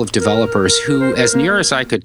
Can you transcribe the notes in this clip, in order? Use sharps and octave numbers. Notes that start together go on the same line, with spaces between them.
A#4
A#4
A#4
A#4
C5
A#4
A#3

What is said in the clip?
of developers who, as near as I could